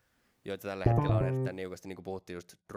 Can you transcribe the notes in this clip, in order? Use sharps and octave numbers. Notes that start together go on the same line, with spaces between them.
A#2
D3
A2
C3